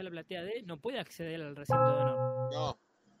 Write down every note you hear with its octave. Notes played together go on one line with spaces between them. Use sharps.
B2 C5 G#5 E6